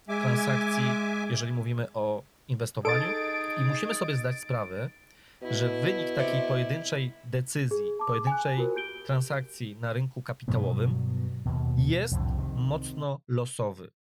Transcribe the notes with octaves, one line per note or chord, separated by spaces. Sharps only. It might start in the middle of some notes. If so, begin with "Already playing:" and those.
G#3 E5 G#5 D6
D#4 G#4 A4 A6 D7
B2 E4
C3
G#4
A5 D6
G#5 F#6
F4 F#4 A#4 C5
G4 G6 D7 G7
G2 B2 F#3 B3
D#2 B2
C2 F2 A2 D3
C3 D#3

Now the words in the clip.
transakcji, jeżeli mówimy o inwestowaniu, i musimy sobie zdać sprawę, że wynik takiej pojedynczej decyzji, pojedynczej transakcji na rynku kapitałowym jest mocno losowy.